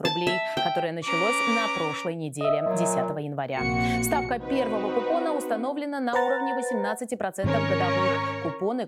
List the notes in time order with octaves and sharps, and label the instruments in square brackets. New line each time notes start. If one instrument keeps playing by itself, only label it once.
[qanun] A5
E5
G5
[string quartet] C#4 B4 A#5 [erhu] D6
[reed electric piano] D#5 E5
[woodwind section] A#2 F#3
[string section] A#1 C3 A#3 F#4 C#7
C4 D#4 F#4 B4
[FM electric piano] B4 C5 F#5 A#5 A6
[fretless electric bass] G#2 D#3 C4 [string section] C#4 A#4 C#5